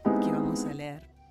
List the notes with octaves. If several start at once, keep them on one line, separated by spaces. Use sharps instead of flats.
G#3 B3 C4 D#4 E4 G4